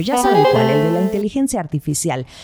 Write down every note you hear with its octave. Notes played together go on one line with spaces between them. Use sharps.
B3
G4
G#4
C5
A3